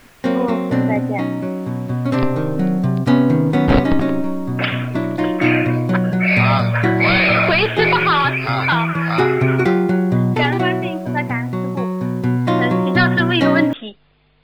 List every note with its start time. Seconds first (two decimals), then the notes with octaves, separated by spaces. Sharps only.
0.24 F#3 A#3 C4
0.48 F#3 A#3 C4
0.71 B2 C4 D4
0.95 B2
1.18 F#3 C#4 D#4
1.42 F#3
1.66 B2
1.89 B2
2.05 C#4
2.12 C3 C4 D4
2.36 D#3
2.59 F#3
2.84 C3
3.06 C3 B3 C#4
3.30 D#3
3.53 F#3 B3 C#4
3.69 B3 C#4
3.78 C3
3.85 C#4 D#4
4.00 F#3 C#4 D#4
4.24 F#3
4.47 B2
4.72 B2
4.94 F#3 D4 E4
5.18 F#3 D#4 F4
5.41 B2 D#4 F4
5.66 B2
5.89 F#3
6.13 F#3
6.37 A#2
6.59 A#2
6.83 F#3 E4 F#4
7.07 F#3
7.29 A#2
7.53 A#2
7.77 E3 F#4 G#4
8.01 E3
8.24 C3
8.48 C3
8.72 E3
8.95 E3
9.18 C3 F#4 G#4
9.41 C3
9.59 F#4
9.65 F#3 F4 G4
9.89 F#3
10.12 B2
10.36 B2 A4
10.45 G#4
10.52 G4
10.59 F#3 E4 F#4
10.83 F#3
11.06 B2
11.29 B2
11.53 F#3
11.77 F#3
12.01 B2
12.24 B2
12.47 F#3 D#4 F4
12.71 F#3
12.95 B2
13.18 B2
13.41 F#3 C#4 D#4